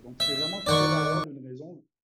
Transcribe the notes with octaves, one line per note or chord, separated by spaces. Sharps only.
E5
D#3 D5 F#5 C#6